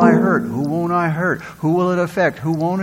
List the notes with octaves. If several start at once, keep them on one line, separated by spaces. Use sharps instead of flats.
F3 G#3 A#3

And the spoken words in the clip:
I hurt? Who won't I hurt? Who will it affect? Who won't